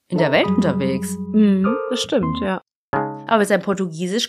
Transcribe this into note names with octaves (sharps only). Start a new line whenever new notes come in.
D4 A4 B4 E5 A#5
F#2 F#3 G3 G#4 B5 D#6
A4 A#4 C5 D6 D#6 F6
E2 A#3 C4 C6
C#3 G#3 D#4